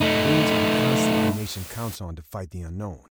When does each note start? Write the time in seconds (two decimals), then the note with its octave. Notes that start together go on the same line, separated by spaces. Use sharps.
0.01 A3 D#4